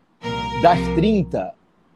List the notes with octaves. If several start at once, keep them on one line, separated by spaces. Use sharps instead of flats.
C2 A#2 F3 A#4
C2 C3 F3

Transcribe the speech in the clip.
das 30,